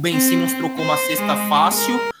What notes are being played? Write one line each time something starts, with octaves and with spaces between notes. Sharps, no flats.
C4
C5
G#3
A#4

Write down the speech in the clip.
Ben Simmons trocou uma cesta fácil